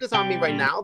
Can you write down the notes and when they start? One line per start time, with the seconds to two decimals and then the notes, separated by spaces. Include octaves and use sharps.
0.14 C3 G3 G5
0.48 A#2 G3